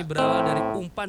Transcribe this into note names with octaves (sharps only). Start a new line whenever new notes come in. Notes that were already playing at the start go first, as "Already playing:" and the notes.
A2 C4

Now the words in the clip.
berawal dari umpan